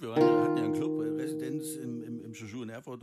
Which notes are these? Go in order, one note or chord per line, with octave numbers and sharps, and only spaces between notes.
D#3 F4